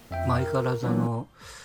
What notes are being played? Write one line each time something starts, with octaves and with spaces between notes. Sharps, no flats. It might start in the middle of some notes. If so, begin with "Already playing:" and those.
F2 E5 G5
A#4
E3 F#3 A#3 B3 D4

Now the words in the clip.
まあ、相変わらずあの、